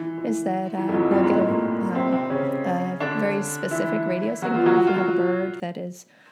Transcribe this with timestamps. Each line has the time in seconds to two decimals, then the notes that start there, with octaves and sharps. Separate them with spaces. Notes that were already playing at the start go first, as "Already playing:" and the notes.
Already playing: E3
0.18 E3
0.78 E3
0.88 F2 F3
0.94 F#3
1.00 F2 F3
1.11 G2 G3
1.23 G#2 G#3
1.35 A2 A3
1.47 A#2 A#3
1.94 C3 C4
2.12 C3 C4
2.30 C#3 C#4
3.00 D3 D4
3.71 E3 E4
4.42 F#3 F#4
4.54 F3 F4
4.66 F#3 F#4
4.77 F#4
4.87 F4
4.96 F#3 F#4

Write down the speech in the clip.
Is that uh, we'll get a, um, a very specific radio signal if we have a bird that is